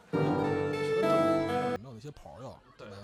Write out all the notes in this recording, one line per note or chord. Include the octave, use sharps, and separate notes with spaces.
A1 G2 D3 G3 B3 A#4
A#4
A4
A4
G2 D3 G3 B3 D#4 E4
B3